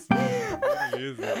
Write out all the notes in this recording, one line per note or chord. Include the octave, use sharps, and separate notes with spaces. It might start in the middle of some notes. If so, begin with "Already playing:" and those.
C3 G3 A#3 G5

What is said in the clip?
senhora, beleza.